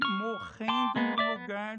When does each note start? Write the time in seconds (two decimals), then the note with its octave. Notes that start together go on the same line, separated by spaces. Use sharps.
0.02 C#6 F6
0.68 G5 A5 C6 D6
0.96 G#3 A#3 B3
1.18 D5 E5 D6
1.36 B3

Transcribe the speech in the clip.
morrendo no lugar